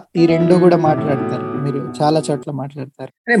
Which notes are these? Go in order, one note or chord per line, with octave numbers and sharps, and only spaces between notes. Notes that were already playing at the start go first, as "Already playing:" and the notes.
B3
E4
F3
E3
C3
A2
B2
A2
B2
B2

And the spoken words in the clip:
ఈ రెండు కూడా మాట్లాడతారు. మీరు చాలా చోట్ల మాట్లాడతారు.